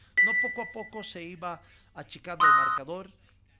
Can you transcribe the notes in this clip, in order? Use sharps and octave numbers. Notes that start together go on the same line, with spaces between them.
B6
C6 D#6 E6 F#6 A#6